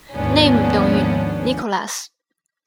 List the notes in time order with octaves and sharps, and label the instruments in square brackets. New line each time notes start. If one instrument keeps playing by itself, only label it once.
[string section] D#2 G#2 F3 B3 C#4 D4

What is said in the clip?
name 等于 Nicholas。